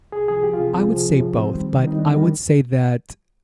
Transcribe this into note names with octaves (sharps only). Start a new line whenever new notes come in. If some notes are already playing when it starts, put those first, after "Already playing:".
C2 G#4
C3 F3 G#4
C2 G4
F4
C3 F3
C2 C4
C3 F3
C2
C3 F3
D#2 C4
D#3 G3
D#2
D#3 G3 D#4
D#2 D4
D#3 G3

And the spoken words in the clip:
I would say both, but I would say that